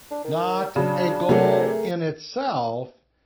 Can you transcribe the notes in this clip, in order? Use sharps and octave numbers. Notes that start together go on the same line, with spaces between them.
D4
D#3
C#3 F#3 D4
C3 F#3 A3 G#4 A#4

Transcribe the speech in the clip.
not a goal in itself,